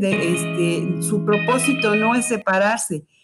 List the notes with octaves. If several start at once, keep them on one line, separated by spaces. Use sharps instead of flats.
E3 G#3 C#4 D#5
D5
D#5
D#5
E5
D#5
D#5
D#5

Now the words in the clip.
de este, su propósito no es separarse.